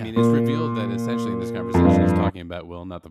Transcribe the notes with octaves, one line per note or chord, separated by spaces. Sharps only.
A#2
F2
G2